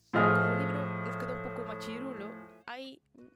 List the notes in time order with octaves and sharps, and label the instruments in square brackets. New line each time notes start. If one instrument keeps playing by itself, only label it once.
[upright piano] A2 F3 F4 G#4 D#5 F6